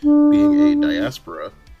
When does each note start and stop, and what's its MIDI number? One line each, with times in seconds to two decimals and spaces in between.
0.03 1.03 62